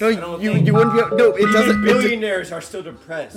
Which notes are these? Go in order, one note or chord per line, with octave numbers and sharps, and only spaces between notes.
C#3 E3
G#5 D6 E6
A4 C#5
G#3 D#6 F#6 B6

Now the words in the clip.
no I don't you think. you wouldn't be able- no it doesn't billionaires are still depressed.